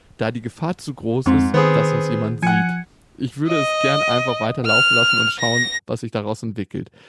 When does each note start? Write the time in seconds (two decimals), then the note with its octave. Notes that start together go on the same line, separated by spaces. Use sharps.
1.26 F2 G#2 C4 C6
1.54 D#3 B3 C4 G#4
2.42 F3 F#5 G#5 G#6 C#7
3.48 D#5
4.67 F6
5.40 A#6